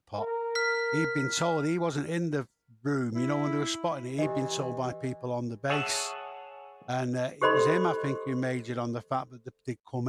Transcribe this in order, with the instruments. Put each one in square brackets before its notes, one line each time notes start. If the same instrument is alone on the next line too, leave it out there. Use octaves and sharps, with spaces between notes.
[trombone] A#4
[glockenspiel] F6 B6
[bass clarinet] E4
[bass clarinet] E3 [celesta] G4 D#5
[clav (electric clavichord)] G#4 C#5 E5 F#5 A5
[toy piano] G4 A4 C5 D#5 B5 C6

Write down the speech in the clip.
pot. He'd been told he wasn't in the room, you know, when they were spotting it. He'd been told by people on the base, and uh, it was him, I think, who majored on the fact that they'd come